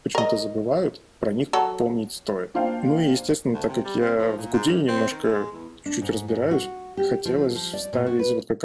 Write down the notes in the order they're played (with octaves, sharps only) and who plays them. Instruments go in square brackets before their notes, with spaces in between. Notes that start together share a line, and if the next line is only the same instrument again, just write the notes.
[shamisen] A#4 D#5
F#3 A4
[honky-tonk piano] A#3 D4 F4 C5 F5 G5
[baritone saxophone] D2
C3
G3
C4
F3
A#2
G#2
G2
C4
D#3
G#3
E2
[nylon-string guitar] D4
G#2
G#2
F#4
G4
F3
F3
D5
A#2
F#4
B4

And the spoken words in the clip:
почему-то забывают, про них помнить стоит. Ну и, естественно, так как я в Гудине немножко чуть-чуть разбираюсь, хотелось вставить вот как